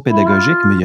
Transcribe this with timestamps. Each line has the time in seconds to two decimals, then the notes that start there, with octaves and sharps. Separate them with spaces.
0.10 E4
0.27 F4